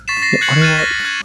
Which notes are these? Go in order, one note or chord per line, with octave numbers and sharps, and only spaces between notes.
C#6 A6 B6 C7 E7
A6 A#6 C7
F#6 G#6 C#7 F#7
F6 F#6 G#6 A6 D#7 E7
A#6 B6
F#6 G#6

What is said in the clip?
いや、あれは